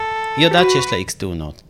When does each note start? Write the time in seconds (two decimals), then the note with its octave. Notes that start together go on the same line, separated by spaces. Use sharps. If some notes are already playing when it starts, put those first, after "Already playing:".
Already playing: A4
0.51 G4
0.59 F#4 B4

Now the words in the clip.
היא יודעת שיש לה איקס תאונות.